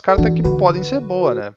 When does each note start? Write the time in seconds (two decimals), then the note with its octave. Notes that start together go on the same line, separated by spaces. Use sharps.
0.09 A4
0.18 E3 D4 F#4
0.44 D3 F#4 B4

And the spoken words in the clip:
cartas que podem ser boas, né?